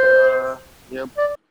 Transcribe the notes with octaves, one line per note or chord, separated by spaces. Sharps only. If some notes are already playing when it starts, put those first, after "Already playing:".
Already playing: C5
D5